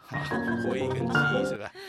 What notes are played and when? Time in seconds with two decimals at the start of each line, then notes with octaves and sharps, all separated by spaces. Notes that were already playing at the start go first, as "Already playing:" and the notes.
0.14 D3 A#6
0.31 F#3 A#3 C#4 G#6
0.47 A#2 G6
0.64 G3 C4
0.81 C3
0.98 F3 A#3
1.14 D3 F6
1.31 G3 C4